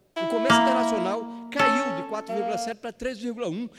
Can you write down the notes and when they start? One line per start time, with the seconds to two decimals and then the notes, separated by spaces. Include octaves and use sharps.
0.17 E4
0.50 A#3
1.59 C#4 A4
2.29 A#3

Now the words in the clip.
O comércio internacional caiu de 4,7 para 3,1.